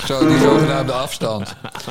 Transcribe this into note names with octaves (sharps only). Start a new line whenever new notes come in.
D#3
C3
A3
D#3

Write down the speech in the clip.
Zo, die zogenaamde afstand.